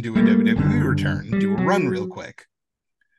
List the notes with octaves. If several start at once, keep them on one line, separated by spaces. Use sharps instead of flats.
G3 A3 A#3
F#1 G2 D3
G3
F#3